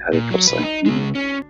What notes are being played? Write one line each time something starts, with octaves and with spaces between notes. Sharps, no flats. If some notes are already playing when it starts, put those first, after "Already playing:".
A#2
F#3
B1 B4
D#4
C#3 G#3
C#4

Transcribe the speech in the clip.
هذه الفرصة. يعني